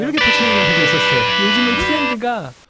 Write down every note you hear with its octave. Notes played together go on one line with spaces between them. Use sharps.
B4 D5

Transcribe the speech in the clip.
이렇게 붙이는 경우도 네. 있었어요. 요즘은 트렌드가